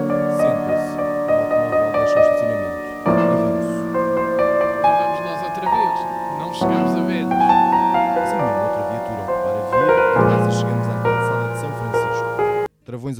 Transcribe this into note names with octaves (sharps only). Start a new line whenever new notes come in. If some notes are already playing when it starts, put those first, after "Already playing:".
Already playing: D3 F#3 A#3 C#5
D5
D#5
D#5
D5
D#5
D#5
D#5
D5
D#5
A2 F3 A#3 D5
C5
C5
D5
D5
G#5
A#5
A5
A2 F#3 B3
G5
G#5
A5
A#5
F5
B4
D5
C5
C5
B4
A#4
B4
A#2 F3 G#3
A#4
A#4
G#4